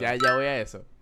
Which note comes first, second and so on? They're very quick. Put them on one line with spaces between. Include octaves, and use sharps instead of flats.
E6 G6 A6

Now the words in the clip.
ya, ya voy a eso.